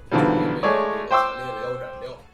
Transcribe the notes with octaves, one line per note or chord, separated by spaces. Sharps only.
B1 G#2 D3 E3 F3 G3
G#3 A3 G#4 C#5 D5
C5 G5 C6 D6 E6